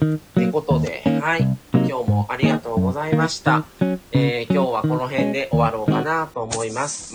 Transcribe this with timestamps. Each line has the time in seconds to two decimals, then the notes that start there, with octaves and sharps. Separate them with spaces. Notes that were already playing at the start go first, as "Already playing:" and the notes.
0.02 D#3
0.37 F#3 A#3
0.71 D#2
1.06 D#3 A#3 C#4
1.40 C2
1.74 C3 F#3 A#3 D#4
2.08 G#2
2.43 D#3 A#3 D#4 G#4
2.77 F#2
3.12 D#3 A#3
3.47 D#3
3.81 F#3 C#4
4.15 C#3
4.50 F#3 C#4
4.84 D#3
5.18 G#3 C#4
5.53 D#2
5.88 D#3 G#3 C4 F#4